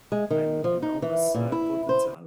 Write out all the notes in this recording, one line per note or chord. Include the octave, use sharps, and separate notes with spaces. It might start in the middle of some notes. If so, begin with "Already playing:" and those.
G#3
D#3
F3
D#4
E3
A#2
E4
C5